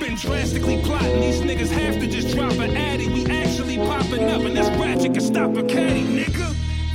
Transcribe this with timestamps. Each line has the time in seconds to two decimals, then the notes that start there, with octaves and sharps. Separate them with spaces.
0.23 F2 B3
0.43 E3
0.62 G#2 F4
0.83 E3
1.02 B2 B3
1.21 E3
1.41 F4
1.61 E3
1.80 A2 G#3
2.00 B2
2.19 G#2 B3
2.39 B2
2.58 G#2 G#3
2.79 B2
2.98 B3
3.18 B2
3.37 E3 B3
3.57 B2
3.76 G#3 F4
3.97 B2
4.16 A3 B3
4.36 B2
4.55 G#3 F4
4.75 B2
4.94 F3 C4
5.14 A3
5.34 E3 G#4
5.53 B4
5.73 F3 C4
5.93 A3